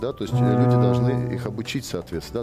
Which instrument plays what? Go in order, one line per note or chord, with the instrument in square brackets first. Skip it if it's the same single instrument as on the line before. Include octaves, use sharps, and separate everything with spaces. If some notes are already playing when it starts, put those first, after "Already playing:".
[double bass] B2